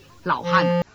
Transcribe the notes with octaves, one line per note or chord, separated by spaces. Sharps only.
F3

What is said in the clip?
老汉呐